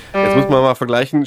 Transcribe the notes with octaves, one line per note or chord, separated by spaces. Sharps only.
G3